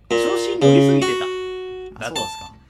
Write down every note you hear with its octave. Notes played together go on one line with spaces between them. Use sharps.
A#2
C#3
F#4
A5